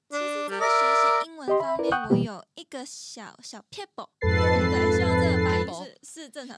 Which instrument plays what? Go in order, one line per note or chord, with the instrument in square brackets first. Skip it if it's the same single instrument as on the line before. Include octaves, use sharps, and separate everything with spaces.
[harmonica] D4
G3
A#4 D5 E5
[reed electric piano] G4 D#5 C6
E5 B5
E4 A#4 B4 D5
F#5 G5 C#6 D#6 F#6 G6
B2 E3 G3 A#3 B3 G4
[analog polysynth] F2 G#2 A4 B4 A6 C7